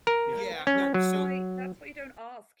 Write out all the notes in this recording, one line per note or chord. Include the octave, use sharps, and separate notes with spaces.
A#4
C#4
F#3